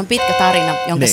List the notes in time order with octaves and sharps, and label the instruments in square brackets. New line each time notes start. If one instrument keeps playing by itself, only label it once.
[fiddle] C5 F#5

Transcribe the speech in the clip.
on pitkä tarina, jonka Niin.